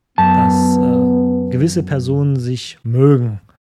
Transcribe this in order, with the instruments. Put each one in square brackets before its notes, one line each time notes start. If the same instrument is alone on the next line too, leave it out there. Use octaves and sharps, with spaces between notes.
[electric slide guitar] F#2 A5 [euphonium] B3